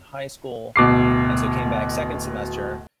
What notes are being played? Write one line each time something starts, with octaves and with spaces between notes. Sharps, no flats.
D1 B2 D6 C7